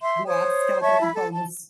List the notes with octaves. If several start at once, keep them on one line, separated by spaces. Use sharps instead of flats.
E5 C6
C5 C#5 D#6
C#5 E5 A5 C#6
E4 B5
A4
A5